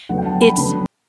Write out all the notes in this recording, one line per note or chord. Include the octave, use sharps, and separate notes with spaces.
D3 F#3 B3 F#5
G5
A5
B5
A5
D3 F#3 B3 B5